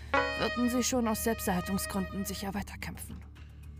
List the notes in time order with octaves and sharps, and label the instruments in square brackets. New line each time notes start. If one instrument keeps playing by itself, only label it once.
[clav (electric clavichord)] C#4 B4 [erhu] D#5
[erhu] D#5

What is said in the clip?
würden sie schon aus Selbsterhaltungsgründen sicher weiterkämpfen.